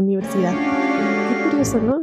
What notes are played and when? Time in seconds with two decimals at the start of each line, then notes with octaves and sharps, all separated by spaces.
0.21 C#3 G3 A3 C#4 G4 D5
0.52 D4 F4 F#4 F5
0.98 G#3 A4
1.58 A1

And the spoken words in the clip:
universidad. Qué curioso, ¿no?